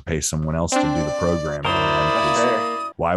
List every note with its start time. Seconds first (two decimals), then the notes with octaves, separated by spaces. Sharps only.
0.72 C4 D4 D5
1.65 F#2 E4 A#4 C5 D5 D#6
2.20 A#3